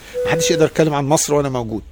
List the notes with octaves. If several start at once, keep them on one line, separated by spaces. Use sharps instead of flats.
B4